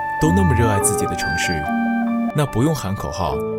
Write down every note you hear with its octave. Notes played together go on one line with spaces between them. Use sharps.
F2
G#4
G6
A#3